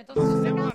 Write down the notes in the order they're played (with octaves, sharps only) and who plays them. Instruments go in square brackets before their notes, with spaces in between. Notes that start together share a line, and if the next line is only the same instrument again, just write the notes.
[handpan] C#3 E3 G#3 C4 A4